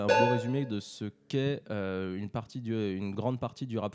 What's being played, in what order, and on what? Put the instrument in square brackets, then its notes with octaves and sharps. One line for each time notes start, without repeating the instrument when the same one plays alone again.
[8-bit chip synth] B4 C#5 A5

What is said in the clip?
un beau résumé de ce qu'est euh, une, partie du, une grande partie du rap